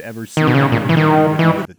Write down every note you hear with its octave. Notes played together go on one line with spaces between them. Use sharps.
D#3
B2
C#3
A#2
E3
D#3
E3